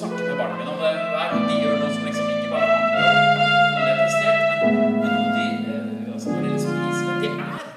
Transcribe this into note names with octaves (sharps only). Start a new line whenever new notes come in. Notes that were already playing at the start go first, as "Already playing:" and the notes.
Already playing: F3 A3 E4 G#4
B4
C5
E5
A2 E3 B3 E4 D5
D5
E5
D3 G#3 D4 G#4 F5
F5
E5
A2 G#3 B3 E4 G#4
F5
D3 F3 G#3 B3 D4 G#4
F4